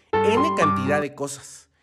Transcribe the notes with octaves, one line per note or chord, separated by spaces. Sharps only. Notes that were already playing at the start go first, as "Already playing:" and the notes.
G2 A4
G3 C6
G2 D6
G3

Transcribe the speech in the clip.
N cantidad de cosas.